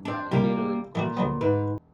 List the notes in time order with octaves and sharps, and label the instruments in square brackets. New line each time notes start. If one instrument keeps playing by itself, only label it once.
[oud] C4 D4
[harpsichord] C2 [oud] G3 A#3
[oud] A#2 [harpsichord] E3 A3 F#4
[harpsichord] D2 F#3 B3
[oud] G#2 B4